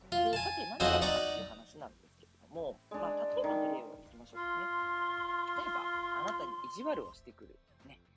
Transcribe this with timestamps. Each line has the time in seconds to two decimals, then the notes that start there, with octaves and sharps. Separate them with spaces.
0.12 F4
0.33 G#5 A5
0.80 F2 C#3 D#4 F#4 C5 F#5
1.02 D#4 D5 F#5 A#5 C#6 D6
2.91 G#3 D4
3.44 D#3
4.35 F4 C6